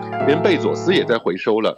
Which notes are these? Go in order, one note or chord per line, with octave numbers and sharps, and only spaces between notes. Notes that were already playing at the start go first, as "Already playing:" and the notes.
Already playing: A2 F#3 A3 G5 G#5
F5
A2 F#3 A3 E5
D#3 G#3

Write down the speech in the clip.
连贝佐斯也在回收了。